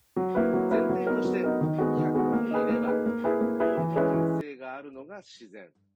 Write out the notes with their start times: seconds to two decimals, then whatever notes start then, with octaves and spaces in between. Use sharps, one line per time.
0.16 F#3
0.35 A#3 E4 B4
0.53 F#3
0.71 A#3 E4 B4
0.89 F#3
1.07 B3 D#4 A#4
1.24 F#3
1.44 B3 D#4 A#4
1.61 D#3
1.78 G#3 B3 F#4
1.97 D#3
2.15 G#3 B3 F#4
2.33 A#3
2.51 D#4 G#4 B4
2.69 A#3
2.87 D#4 G#4 B4
3.06 A#3
3.24 E4 G#4 B4
3.41 A#3
3.60 E4 G#4 B4
3.77 E3
3.96 G#3 C#4 E4 B4
4.14 E3